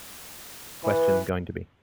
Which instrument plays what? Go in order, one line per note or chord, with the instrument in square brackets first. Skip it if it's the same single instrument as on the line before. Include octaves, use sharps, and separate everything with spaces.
[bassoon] E3 [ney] B4